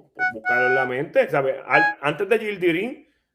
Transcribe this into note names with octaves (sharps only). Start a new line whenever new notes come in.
F#5
F#5
G#5